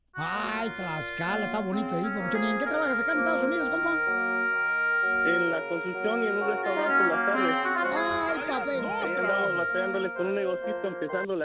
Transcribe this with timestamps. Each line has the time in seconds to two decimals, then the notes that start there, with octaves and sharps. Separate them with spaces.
0.16 F#4
0.31 F#3 A#3
0.43 F#4
0.47 F4
0.78 A#2
1.25 F#3 A#3
1.72 C#3 C4
2.03 C#4
2.19 F3 A#3
2.34 G#4
2.66 C#3 A#4
3.13 F3 A#3
3.60 D#3
4.07 F#3 A#3
4.53 D#3
5.00 F#3 A#3
5.47 C#3
5.93 F#3 A#3
6.40 C#3 F#4
6.64 F4
6.76 D#4
6.87 F#3 A#3 C#4
7.11 A#3
7.34 C#3 C4
7.65 F#4
7.75 F4
7.81 F3 G#3 F#4
7.96 G#4
8.28 C#3 A#4
8.74 F3 G#3
9.21 C3
9.68 F3 A#3
10.15 C3 C5
10.62 F3 A#3
11.09 D#3 C5